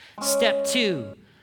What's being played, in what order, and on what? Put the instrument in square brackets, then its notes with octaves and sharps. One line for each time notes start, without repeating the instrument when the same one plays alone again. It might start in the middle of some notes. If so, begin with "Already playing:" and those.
[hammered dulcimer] G#3 C#4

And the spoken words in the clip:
Step two,